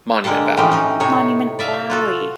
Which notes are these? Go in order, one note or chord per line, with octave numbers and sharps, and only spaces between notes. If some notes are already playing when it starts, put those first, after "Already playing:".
D3 G#3 A#3 G4 A4 A5
A2 E3 F3 C4 C#4 G4
C#4 D#4
A2 C3 D#4 C#5
D5 E5 F5
F4 F#4 A4